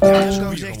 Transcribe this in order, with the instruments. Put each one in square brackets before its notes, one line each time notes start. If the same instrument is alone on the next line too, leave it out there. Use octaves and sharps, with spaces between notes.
[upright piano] G3 [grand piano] D5